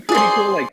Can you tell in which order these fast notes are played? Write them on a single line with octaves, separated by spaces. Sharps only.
G#4 D5 C5 C6